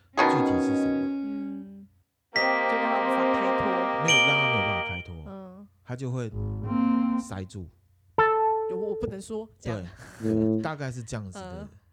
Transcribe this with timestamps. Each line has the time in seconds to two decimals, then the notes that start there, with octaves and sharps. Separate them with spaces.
0.17 B2 D#3 C#4 G#4
2.36 A#3 C4 G4 D#5 B6
4.08 D7 F#7 G7
6.33 G#1
6.66 A#3 C4
8.18 A4
10.22 A2